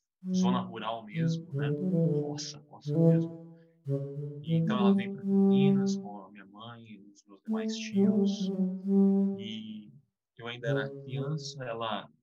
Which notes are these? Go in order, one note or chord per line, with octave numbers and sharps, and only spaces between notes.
F#3
E3
C#3
D3
F#3
E3
D3
D3
E3
C#3
D3
E3
A3
G3
G3
A3
G3
A3
G3
F#3
G3
F#3
G3
C#3
C#3